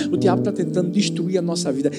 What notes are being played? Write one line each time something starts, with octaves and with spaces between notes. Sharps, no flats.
B2
D#3
E3
F3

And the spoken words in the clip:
O diabo está tentando destruir a nossa vida.